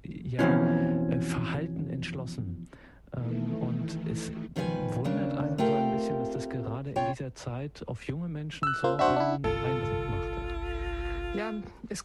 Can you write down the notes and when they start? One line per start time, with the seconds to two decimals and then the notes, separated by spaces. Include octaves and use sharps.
0.39 F2 B2 D3 E3 F3 C#4
3.13 D#3 E3 A3
4.56 B2 D#3 F3 B4 D#5 G#5
5.04 D#2 C#3 D4
5.58 A3 C4 F4 G4 A#4 G5
6.96 C#3 F4 C#5 G5
8.63 E6 F#6
8.84 A#3 F4 C5
8.99 D4 F#4 C5 E5 F#5
9.16 D4 E4
9.44 G1 C2 F4 A4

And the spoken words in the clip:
ja verhalten entschlossen. Ähm, und es wundert einen so ein bisschen, dass das gerade in dieser Zeit auf junge Menschen so einen Eindruck machte. Ja, es